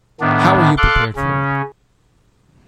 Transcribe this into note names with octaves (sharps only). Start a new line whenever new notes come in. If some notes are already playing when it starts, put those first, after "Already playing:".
A2 D#3 B3 D4
A4 F5 C6 D6 F#6
C#3 C#4